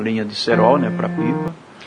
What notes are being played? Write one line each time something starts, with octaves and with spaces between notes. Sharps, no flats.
F3
D#3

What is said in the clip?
linha de cerol, né, para pipa,